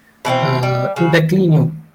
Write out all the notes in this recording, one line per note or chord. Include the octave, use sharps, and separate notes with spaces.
B2 E3 A3 C4
G3
C#3 F#4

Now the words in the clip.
uh, em declínio